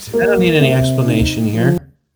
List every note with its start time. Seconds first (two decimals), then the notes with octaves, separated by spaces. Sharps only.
0.14 A#3
0.60 C3
1.06 D#4
1.54 F3